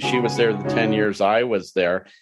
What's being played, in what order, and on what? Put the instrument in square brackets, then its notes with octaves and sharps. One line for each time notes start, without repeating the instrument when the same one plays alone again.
[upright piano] C#3 G#3 B3 F#4 [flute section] G#5
[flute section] B5
G#5
F#5
[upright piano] C#3 G#3 D#4 F#4 [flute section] C#5